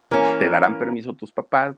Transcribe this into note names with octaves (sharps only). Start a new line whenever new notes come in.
E3 A#3 C#4 A#4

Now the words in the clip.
¿Te darán permiso tus papás?